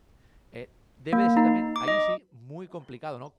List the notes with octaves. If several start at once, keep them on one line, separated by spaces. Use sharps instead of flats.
A#3
D#4
D6
D#5